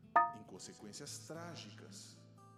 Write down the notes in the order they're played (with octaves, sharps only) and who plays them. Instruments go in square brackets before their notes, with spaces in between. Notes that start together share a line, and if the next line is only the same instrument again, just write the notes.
[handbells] F5 A#5 D#6 A6